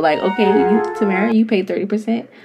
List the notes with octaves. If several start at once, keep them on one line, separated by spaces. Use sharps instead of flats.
A#5
F#5
G#4
F4
A4
F4
G#5